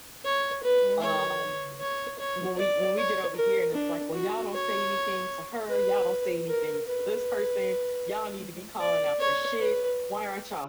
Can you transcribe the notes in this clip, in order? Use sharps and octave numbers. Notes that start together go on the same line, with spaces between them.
C#5
B4
C#5
C#5
C#5
D5
C#5
A#4
D4
F#4
C#5
B4
A#4
B4
D5
C#5
B4